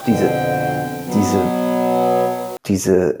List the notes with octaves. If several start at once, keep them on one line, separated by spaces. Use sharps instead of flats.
F2 B2 D3 G5
B2 F#3 B3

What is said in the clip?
diese, diese, diese